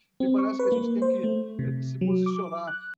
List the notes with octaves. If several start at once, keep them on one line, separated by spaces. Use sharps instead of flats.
C4
C#6
B4
A#3
C5
A3
C3
F#3
D6
F#6